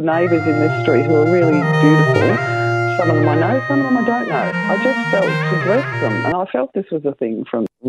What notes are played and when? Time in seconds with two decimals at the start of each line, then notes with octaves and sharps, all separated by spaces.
0.11 C3 D#5
0.24 A#2 F5
0.37 G#2
0.49 A#2
0.69 C3
0.76 A#2
1.08 F5
1.25 F5
1.41 C3 F5
1.52 F3 F5
1.62 D#3 D#5
1.73 D#5
2.06 C3
2.14 G#2 A#4
2.22 C5
2.27 A#2 D#5
2.38 C3 F5
2.48 A#2
3.02 A#2 D#5
3.13 D#5
3.24 C5
3.34 D#5
3.43 C5
3.51 D#5
3.67 C3
3.83 C4
4.00 A#3
4.31 D#3 C5
4.38 G#3
4.42 F3 A#4
4.52 F3 A#4
4.63 G#3
4.80 A#3
4.96 A#3
5.04 D#3
5.12 F3
5.21 A#4
5.28 D#3 C5
5.44 D#5
5.60 C3 G#4
5.68 A#4
5.76 F4
5.84 G#4
5.93 A#2 A#4
6.09 A#4